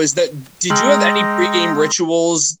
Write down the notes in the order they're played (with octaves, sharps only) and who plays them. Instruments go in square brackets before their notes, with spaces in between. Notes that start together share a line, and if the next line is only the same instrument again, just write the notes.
[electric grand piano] G#3 [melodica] D#5 G5 A#5 [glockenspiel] C6 E6 F6